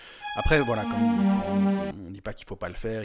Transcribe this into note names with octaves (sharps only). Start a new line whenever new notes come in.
G#5
A#3
G3